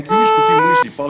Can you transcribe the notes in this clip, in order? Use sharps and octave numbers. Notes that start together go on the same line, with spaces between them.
A4
B4